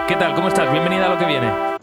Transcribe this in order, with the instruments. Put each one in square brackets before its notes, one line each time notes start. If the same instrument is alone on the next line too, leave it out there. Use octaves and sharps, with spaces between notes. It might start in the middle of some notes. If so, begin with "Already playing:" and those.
Already playing: [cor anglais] E4 [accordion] G4
[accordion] G3
G4
C4
G4
G3
G3
G4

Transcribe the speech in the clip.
¿Qué tal? ¿Cómo estás? Bienvenida a lo que viene.